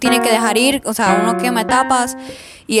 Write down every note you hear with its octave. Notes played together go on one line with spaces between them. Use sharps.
A#3 F#4
F#3 F4
C4 A#5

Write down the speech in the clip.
tiene que dejar ir, o sea, uno quema etapas y